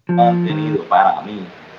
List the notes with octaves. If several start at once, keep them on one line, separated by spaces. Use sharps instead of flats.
F3
D#3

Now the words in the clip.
que han tenido, para mí,